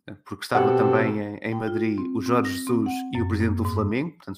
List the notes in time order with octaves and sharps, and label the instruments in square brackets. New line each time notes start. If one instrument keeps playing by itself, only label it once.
[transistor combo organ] B2 C4 A4 [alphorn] G4 [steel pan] F#5
[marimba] G5
F4
C4
C4
A#6
C4
F#5
F#2
A#3
G#2